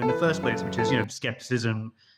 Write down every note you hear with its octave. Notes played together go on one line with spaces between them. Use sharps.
A4
E3 B4
F#2
C#3 A4
F#2
E3 A4
B4